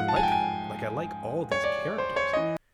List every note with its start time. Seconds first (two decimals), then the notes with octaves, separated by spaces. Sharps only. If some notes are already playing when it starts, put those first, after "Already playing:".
Already playing: G#2 F3 F5 F#5
0.08 A5
0.16 G#5
0.23 G5
0.32 G#5
1.52 C#5
1.64 D5
1.98 C5
2.16 C#5
2.33 E3 D#5